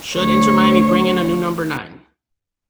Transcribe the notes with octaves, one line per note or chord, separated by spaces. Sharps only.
D2 C#5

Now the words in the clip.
Should Inter Miami bring in a new number nine?